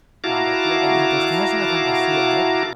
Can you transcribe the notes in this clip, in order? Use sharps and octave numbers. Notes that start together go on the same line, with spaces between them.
E4 F#4 F5 A5 A#5 D6